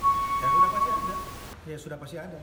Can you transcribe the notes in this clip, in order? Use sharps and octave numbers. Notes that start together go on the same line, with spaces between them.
C#6